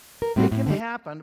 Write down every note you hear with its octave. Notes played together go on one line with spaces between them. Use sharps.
A#4
A2 G3 C4 D#4 F#4 G4
A2
D3 D#3 G3